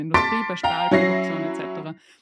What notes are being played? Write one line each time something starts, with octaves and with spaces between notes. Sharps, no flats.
A5 C6 D6 A6 B6 D7
F5 G5 A#5
F#3 C#4 E4 A#6 C7